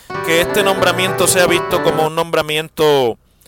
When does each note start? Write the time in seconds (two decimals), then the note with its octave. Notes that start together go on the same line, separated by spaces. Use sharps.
0.10 G3 F#4 G4
0.25 C3 F#4
0.38 E4
0.45 C3 D4
0.60 A3 E4
0.76 B2 D4
0.87 B2 E4
0.97 F#4
1.07 E3 G4
1.22 A2
1.31 G4
1.38 G3
1.48 F#4
1.54 F#3 E4
1.70 D3 E4
1.77 D4
1.85 A3 C4